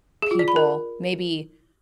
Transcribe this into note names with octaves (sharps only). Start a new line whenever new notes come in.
G#4
F4
D5
B5
A#4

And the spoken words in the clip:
people, maybe